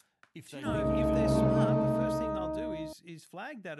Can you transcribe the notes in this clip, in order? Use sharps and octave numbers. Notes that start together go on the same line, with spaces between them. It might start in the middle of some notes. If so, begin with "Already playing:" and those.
C2 C#3 A3 D#4